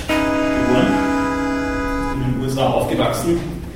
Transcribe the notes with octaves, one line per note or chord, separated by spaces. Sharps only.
C#4 D#4 E4 G#4 B4